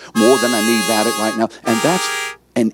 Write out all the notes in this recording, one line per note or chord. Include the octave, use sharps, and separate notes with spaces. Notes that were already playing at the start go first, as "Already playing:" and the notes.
G#4 C#5 G#5
G4 G#4 A#4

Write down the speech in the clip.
more than I need that right now. And that's an